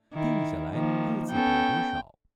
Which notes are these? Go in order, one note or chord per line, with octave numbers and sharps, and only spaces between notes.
D#3 E4
D#3 F3 A#3
B3 C#4 A4 G5